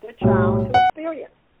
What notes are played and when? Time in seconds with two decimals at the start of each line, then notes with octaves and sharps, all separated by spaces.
0.21 B1 A2 G3
0.74 F#5